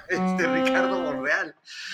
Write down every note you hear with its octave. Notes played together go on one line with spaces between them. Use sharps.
F#3
C4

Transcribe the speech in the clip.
este, Ricardo Monreal.